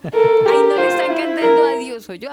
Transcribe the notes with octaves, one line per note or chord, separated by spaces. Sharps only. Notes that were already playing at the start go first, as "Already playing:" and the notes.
A4 A#4
G4 A#4
F4 C5
E4
A#4